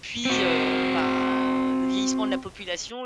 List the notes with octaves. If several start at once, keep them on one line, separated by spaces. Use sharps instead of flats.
C4 F#4